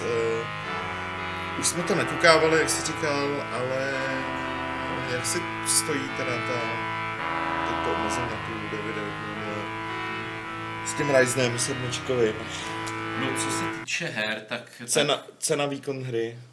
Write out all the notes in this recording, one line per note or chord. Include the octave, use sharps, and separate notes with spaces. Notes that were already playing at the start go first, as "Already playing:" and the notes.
Already playing: G#2 D#3
F#2 E3 A4
G#4
E2 C3 E3
A2 E3 G#4
E2 C3 E3 G#4
F#4
A2 E3 G#4
A2 E3 A4
E2 C#3 E3
G#2 D#3
A2 E3
F#4
A2 E3
E4
F#2 D#3 D#4
A2 E3
C4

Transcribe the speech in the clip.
Uh, už jsme to naťukávali, jak jsi říkal, ale uh, jak si stojí teda ta, teď to omezím na tu 9900 s tím Ryzenem sedmičkovým. No, co se týče her, tak, tak, Cena, cena výkon hry.